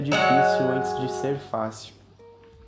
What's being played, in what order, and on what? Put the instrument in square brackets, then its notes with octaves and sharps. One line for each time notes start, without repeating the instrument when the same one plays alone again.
[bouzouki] F#3 G#3 F#5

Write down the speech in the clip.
difícil antes de ser fácil.